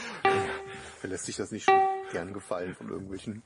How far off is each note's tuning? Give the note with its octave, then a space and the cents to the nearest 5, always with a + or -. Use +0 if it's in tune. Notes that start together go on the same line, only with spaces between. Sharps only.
G4 -15
G4 -35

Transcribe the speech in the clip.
Wer lässt sich das nicht schon gern gefallen von irgendwelchen